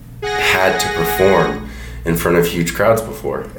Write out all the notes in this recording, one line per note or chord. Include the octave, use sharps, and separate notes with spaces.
G#4 F#5 G#5 A#6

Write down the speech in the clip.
had to perform in front of huge crowds before.